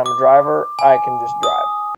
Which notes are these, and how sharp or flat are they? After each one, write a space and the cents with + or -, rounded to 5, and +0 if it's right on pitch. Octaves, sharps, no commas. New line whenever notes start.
D6 +15
G#5 +5
D#6 +5